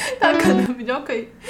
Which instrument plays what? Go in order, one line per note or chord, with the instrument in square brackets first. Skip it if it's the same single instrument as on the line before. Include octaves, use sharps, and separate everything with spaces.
[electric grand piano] D4
E4
[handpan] G3 [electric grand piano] F#4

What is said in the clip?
他可能比较可以